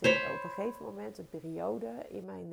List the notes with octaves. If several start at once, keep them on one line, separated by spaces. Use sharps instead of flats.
C5 C#5 B5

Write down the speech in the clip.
ik op een gegeven moment een periode in mijn